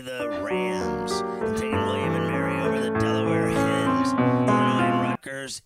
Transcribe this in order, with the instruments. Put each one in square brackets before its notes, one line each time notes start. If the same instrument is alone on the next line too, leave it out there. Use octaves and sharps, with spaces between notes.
[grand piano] D4
F#3
A#3
G4
A3
G2
E3
C#4
A3
A2
E3
C#4
C4
B2
G#3
F4